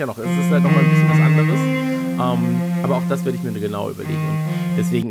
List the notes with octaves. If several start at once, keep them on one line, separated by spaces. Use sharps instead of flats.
F3
D#3
D#3
C4
F3
D#3
F3